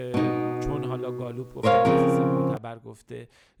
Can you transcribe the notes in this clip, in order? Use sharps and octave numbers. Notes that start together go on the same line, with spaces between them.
B2 D#4
A#4 C5 C#5 D#5 F5
C#3 F3 C4 A#4